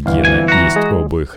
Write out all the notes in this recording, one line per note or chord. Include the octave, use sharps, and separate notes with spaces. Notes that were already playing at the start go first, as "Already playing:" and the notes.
G1 E3 F5
F2 G#5
F#4 A#5
G#3 G#4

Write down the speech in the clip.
гена есть у обоих